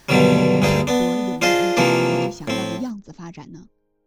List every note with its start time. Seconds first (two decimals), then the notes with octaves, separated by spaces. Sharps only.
0.09 G2 B2 D3 D#3 F#3 G3
0.62 D2 G2 D3 D#4 G#4
0.87 B3 D4
1.42 D4 F4 G#4 C5 D#5
1.77 C3 E3 F3 A#3 D4
2.48 A2 C4